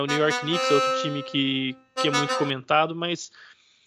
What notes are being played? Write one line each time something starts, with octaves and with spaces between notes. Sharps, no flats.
B3
B3
C4
C4
B3
C4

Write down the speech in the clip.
O New York Knicks é outro time que, que é muito comentado, mas